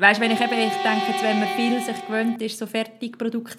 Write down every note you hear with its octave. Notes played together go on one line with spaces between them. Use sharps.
F#4 G4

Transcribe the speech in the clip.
Weißt, wenn ich eben, ich denke, jetzt, wenn man viel sich gewöhnt ist, so Fertigprodukte